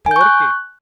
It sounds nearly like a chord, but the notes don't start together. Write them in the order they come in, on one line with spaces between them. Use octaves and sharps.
G#5 G6 C#6 F#6